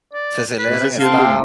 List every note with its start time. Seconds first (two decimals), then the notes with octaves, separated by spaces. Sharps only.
0.13 D5
0.59 B4
0.99 C4 A4 F5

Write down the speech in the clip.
se celebra sé en si es mundial.